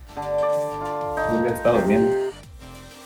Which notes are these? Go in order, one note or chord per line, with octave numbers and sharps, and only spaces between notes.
D3
D5
F4
D#4
C3